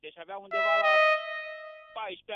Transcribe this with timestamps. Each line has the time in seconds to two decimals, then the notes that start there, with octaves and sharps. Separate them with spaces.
0.52 E5
0.83 D#5